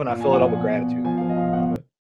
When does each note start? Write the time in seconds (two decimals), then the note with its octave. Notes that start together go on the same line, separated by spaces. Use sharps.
0.09 A#2
0.21 G#5
0.25 F3
0.33 F#5
0.40 A#2 G#5
0.57 B2
0.73 B2
0.89 B2
1.04 F3 G#5
1.18 F5
1.21 F3
1.29 D#5
1.37 F3 F5
1.53 B2 F#5